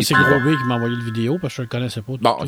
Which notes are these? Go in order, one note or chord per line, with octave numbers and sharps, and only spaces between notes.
C6 E6 F#6 G#6 A6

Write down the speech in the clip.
C'est Gros. B qui m'a envoyé le vidéo parce que je le connaissais pas du Bon, tout